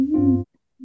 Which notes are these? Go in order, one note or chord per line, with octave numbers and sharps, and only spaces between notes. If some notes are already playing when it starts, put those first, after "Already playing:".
G2 G3 C4 F4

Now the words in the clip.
ん、